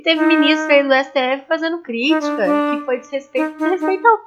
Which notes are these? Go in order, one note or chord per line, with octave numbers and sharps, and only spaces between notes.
D#4
D#4
D4
D4
D#4
D#4
D#4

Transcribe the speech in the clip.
teve ministro aí do STF fazendo crítica, que foi desrespeito. Desrespeito ao